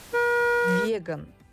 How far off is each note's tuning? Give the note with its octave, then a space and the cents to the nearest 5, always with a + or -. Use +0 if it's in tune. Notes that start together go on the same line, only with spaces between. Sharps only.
A#4 +45